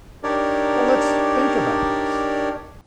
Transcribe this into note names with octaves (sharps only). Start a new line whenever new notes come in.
D4 D#4 G4 A#4 C#5 D5